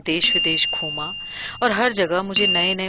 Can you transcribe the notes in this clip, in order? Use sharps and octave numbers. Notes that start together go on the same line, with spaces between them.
F7
F7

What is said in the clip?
دیش ودیش گھوما اور ہر جگہ مجھے نئے نئے